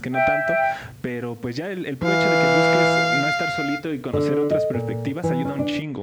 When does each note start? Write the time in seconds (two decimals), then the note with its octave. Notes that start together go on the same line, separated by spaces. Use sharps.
0.13 E5 G5
2.04 E3 F5
4.13 D3
4.50 D#5
4.74 A#2
5.23 E3
5.45 C#4
5.59 D4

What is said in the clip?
que no tanto. Pero pues ya el, puro hecho de que busques no estar solito y conocer otras perspectivas ayuda un chingo,